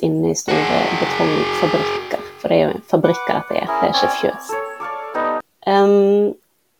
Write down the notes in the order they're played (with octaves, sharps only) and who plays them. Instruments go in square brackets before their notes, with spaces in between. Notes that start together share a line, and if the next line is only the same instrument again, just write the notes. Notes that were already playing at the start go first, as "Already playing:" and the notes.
[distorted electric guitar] F#4 G#4
[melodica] B4 F#5 D6
C5 D5
C#4 E4 G#4 A#4
C4 C#4 C#5 D5
[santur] A4 C#5
D5 F5 C#6 D6
G3 B3 D#4